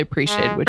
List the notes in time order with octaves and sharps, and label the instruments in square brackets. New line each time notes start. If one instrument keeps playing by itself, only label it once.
[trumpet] G#3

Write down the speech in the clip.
appreciated, which